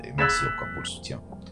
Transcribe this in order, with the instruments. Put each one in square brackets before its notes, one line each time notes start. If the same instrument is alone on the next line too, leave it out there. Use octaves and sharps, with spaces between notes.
[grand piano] E6 F#6 G#6 A6 B6 E7